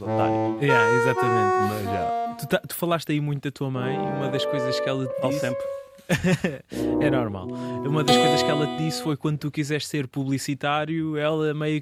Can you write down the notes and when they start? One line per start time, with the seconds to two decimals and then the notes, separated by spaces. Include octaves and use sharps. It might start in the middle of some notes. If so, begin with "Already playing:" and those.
0.03 A2
0.68 A#4
1.16 F#4
1.84 A#3
3.75 G2 D#3 E3 G3
4.32 B2 D4 A4 D5
5.06 C5 C#5
6.72 B1 A#2
7.42 B2 E4 F#4
8.08 B3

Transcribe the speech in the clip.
otárias. Yeah, exatamente. Mas já. Tu, tá, tu falaste aí muito da tua mãe e uma das coisas que ela te Falo disse. sempre. é normal. Uma das coisas que ela te disse foi quando tu quiseste ser publicitário, ela meio